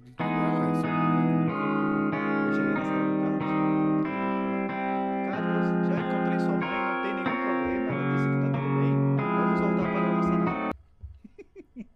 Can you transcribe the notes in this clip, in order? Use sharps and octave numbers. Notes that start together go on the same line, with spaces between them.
E3 G#3 B3 D#4 G#4
E3 G#3 B3 D#4 G#4
D#3 G#3 C#4 F4
D#3 G#3 C#4 F4
D#3 G3 C4 D#4
D#3 G3 C4 D#4
G3 C4 E4
G3 C4 E4
F3 G#3 C4
F3 G#3 C4
C4 F4 A#4 C#5
C4 F4 A#4 C#5
C#3 F#3 A#3
C#3 F#3 A#3
F3 G#3 C4 E4 G#4
F3 G#3 C4 E4 G#4
F#3 A3 C4 D#4 F#4